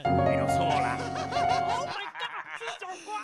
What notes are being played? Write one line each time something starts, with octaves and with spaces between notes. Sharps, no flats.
F#1 F2 C#3 F#3 A#3 F5
C#5
D#5
F5
F#5
F5
F#5
F5